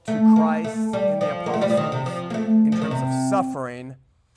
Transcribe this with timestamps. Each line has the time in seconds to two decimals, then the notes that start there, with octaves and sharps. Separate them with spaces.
0.08 A3
0.36 A#3
0.64 A3
0.93 G3
1.21 F3
1.46 A#3
1.54 A3
1.61 G3
1.70 F3
1.77 D#3
1.92 C3
2.06 F3
2.30 A#3
2.34 A3
2.72 F3
2.82 D#3
2.91 C3